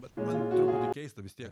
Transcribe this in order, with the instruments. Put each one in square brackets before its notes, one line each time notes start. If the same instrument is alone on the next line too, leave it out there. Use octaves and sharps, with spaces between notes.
[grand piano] A#2 G#3 C#4
F4
F#4
F4 G#4